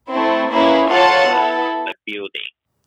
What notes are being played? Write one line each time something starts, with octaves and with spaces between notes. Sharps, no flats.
A3 C4 E4
A#3 C#4 E4 G#4 B4
F4 A4 C#5 F#5 A5
B3 E4 A4